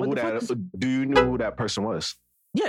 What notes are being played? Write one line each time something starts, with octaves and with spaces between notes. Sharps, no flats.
B1 G#4 B4 B5 E6